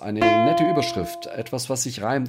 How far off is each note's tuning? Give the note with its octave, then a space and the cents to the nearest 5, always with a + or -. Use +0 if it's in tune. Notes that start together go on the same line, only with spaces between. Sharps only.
F4 -35